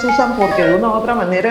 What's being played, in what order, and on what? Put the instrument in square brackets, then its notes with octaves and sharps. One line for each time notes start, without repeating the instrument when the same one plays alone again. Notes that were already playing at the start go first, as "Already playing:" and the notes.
Already playing: [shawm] F5
[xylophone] G#5
[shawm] D#5 [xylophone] G5
[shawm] C#5 [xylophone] D#5
[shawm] A#4 [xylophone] C#5